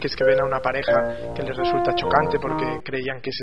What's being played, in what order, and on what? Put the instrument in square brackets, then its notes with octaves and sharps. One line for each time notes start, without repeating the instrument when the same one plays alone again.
[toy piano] C5
[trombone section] A#2 [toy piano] D5
[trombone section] A#1 A#2
F4
F2 A#4
[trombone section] D#3 [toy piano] G#4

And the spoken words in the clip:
que es que ven a una pareja que les resulta chocante porque creían que ese